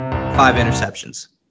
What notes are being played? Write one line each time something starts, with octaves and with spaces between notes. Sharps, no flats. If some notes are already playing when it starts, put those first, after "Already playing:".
Already playing: C3
C2
C2
C2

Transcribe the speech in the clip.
five interceptions.